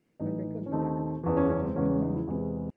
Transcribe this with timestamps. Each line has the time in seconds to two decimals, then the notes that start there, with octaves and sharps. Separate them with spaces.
0.20 A1 A2 E3 D#4
0.66 C#4
0.71 D#2 D#3 A3 C4 D#4
1.23 F#1 E2 C#3 E3
1.37 C#4
1.49 C#4
1.63 C4
1.75 E2 C#3 E3 G#3 C#4
1.89 C#4
2.01 D#4
2.14 E4
2.27 E2 C3 E3 G#3 C4